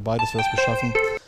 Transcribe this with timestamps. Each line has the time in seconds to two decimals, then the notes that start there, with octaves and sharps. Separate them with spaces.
0.19 A5
0.39 G5
0.58 C5
0.95 A4